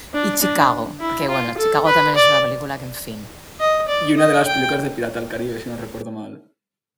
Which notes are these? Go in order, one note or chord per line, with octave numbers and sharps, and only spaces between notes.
D4
D4
E4
F4
A4
B4
D5
D#5
D5
D#5
G5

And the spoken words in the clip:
y Chicago, que bueno, Chicago también es una película que, en fin, Y una de las películas de Pirata del Caribe, si no recuerdo mal.